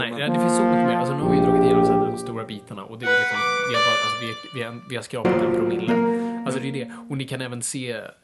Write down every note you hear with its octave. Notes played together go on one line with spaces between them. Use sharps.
F3 A#3
A#1 G4
B4 F#5
D6
D5
F#3 A#3 F4 F#4 C5 D5
A#3 A#4